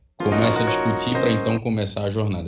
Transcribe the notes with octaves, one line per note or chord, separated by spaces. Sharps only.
F3 A#3 C#4 F4
D#4 F#4
F#4 A#4
F#4 A#4
A#4 C#5
C#3 F#3 A#3 C#4 C5 D#5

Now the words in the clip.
começa a discutir para então começar a jornada.